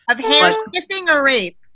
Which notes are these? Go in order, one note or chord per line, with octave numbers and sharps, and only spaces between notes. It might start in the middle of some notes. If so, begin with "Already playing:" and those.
A4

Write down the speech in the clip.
Of hair But- sniffing or rape.